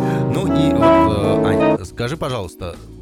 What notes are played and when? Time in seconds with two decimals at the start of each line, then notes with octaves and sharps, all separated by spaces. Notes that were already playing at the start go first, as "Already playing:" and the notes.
Already playing: C3 D#3 F#3
0.41 E2 D#3 F#3 C#4 E4
0.80 E4 E5
1.20 D#3 A3 C#4 E4
1.60 D#4 D#5